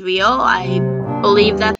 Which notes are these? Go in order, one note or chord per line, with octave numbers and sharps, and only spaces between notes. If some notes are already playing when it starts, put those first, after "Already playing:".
A#1
C3 F#3
A#2 D4
E2 G3